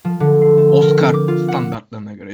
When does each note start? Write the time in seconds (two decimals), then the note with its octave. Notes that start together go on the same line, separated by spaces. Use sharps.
0.05 F3
0.20 D3
0.42 C7
0.57 A3
0.81 A#4
0.99 C4
1.14 D6
1.28 F4
1.48 F#5